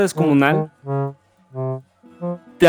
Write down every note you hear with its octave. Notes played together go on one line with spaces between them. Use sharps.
D#3
D#3
C#3
C3
F3